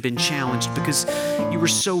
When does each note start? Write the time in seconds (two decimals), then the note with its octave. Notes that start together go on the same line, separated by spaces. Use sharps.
0.17 F3
0.47 A#2
0.77 F3
1.08 D4
1.39 A2